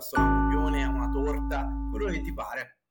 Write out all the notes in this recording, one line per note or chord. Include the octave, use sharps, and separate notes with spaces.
G#1 C#4 A5 D6 F#6